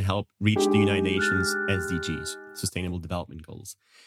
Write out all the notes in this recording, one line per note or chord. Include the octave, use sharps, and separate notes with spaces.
G#3 D4 D#4 G4
F6 F#6 A6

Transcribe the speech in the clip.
help reach the United Nations SDGs, Sustainable Development Goals.